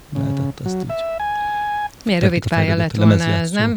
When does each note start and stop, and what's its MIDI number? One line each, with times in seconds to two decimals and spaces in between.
0.15 0.50 49
0.66 0.83 54
0.90 1.18 76
1.20 1.86 80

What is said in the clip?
lehetett ezt így. Milyen rövid a pálya lett volna ez, nem?